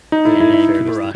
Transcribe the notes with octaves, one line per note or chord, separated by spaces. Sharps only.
D#4
E4
E4
E4